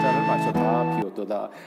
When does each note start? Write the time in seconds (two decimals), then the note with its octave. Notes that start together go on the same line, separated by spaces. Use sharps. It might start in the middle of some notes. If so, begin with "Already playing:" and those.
Already playing: C#3 E3 A3 A5
0.54 E3 B3 E4 B4 A5